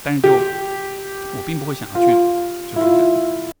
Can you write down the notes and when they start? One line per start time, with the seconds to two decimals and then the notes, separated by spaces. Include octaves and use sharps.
0.24 G4
1.95 F4
2.76 E4
2.81 F4